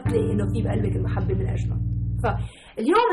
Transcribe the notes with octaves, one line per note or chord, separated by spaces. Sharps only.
A#1 G2 C#4 D4